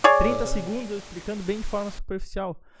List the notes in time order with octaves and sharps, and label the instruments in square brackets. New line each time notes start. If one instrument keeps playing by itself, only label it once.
[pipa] G#4 C#5 D5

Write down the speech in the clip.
30 Exatamente. segundos eu explicando bem de forma superficial.